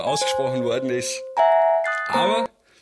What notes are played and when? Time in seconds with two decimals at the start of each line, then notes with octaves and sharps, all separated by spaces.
0.07 G#5
0.21 C5
1.37 E5 F#5 G#5 A#5
1.84 D#6 F#6 A6 C7
2.13 A#3 C5 A#5